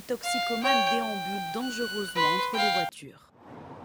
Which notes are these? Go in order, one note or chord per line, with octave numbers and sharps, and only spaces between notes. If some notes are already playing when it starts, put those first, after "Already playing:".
F5
C#5 G5
G5
F#6
B4 C6
F5 G5